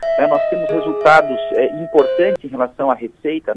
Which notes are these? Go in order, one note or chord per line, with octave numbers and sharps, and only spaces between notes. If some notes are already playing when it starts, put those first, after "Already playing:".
E5
D#5
G#4
E5
C5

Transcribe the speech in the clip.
Né, nós temos resultados é, importantes em relação à receita.